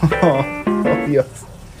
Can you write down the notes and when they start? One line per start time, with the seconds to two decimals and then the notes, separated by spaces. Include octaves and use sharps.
0.12 A4 B4 C5 D5 G5
0.34 D4
0.67 G#3 F4 G4
0.85 A#3 C#4 E4 A4 B4 C#5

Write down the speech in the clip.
oh Dios.